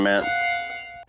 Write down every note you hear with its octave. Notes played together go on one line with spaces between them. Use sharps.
F5 F#5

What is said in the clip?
Meant,